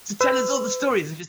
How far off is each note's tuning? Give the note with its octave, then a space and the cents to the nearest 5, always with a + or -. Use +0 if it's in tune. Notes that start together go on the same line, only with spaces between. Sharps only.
B4 +45 E6 +5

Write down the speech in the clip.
to tell us all the stories if it's